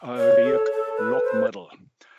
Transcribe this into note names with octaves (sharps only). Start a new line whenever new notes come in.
C#5
A4
A4
B4
C5